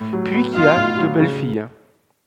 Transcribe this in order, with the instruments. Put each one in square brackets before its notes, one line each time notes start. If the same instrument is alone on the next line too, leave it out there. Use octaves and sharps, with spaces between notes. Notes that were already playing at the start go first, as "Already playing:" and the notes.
Already playing: [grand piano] A2
F#3
B3
[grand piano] D#4 [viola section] F4 F5
[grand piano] A2
F#3
C#3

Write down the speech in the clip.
puis qui a deux belles-filles.